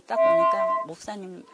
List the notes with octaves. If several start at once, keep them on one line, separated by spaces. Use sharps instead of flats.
E5 C6